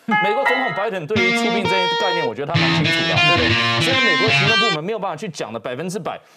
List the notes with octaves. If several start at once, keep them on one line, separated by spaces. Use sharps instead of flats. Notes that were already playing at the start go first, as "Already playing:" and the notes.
G#4
E5 F5 A#5 B5
A#3
A#4
E2
E3
F4
E2
A#2
E3
C4
C#3
G4